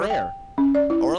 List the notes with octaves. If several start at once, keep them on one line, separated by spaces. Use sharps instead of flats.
G5
C#4
D5
E4